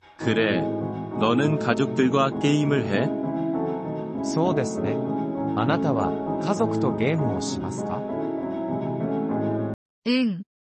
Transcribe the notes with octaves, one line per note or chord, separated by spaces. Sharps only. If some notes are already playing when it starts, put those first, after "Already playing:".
A2 E3 C4 D#4 F#4
A2 G#3 C4
E3 C4 F#4
A2 G#3 C4 D#4 F#4
F#3 A3 D#4
C3 F#3 A3
E3 A3 C4
D#3 G#3 C4 F#4
C3 D#3 A3 D#4
C#3 G#3 C4 E4
C#3 E3 C4 E4
F#3 C4 F#4 A4
D#3 A3 D#4
C#3 G#3 C4 E4
D#3 F#3 A3 C4 F#4
C3 D#3 A3 C#4 G#4
E3 G#3 C#4
A2 F#3 C#4
E3 A3 C#4
G#3 C#4 F#4 A4
E3 C4 D#4 G#4
A2 F#3 A3
E3 C4 D#4 G#4
C#3 G#3 D#4 F#4
C3 F#3 C4
G#3 C4 F#4
D#3 G#3 C#4 E4 A4
F#3 C4 E4
C3 E3 G#3
E3 A3 C#4 F#4
A2 G#3 C4